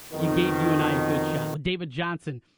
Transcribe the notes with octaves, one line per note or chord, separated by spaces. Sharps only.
F2 B2 D#3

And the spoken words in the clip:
you gave UNI a good shot with David Johnson